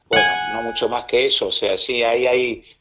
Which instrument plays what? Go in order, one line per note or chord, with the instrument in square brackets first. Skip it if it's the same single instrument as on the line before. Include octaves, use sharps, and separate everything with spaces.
[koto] F#5 G#5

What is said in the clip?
Bueno, no mucho más que eso, o sea, sí, ahí hay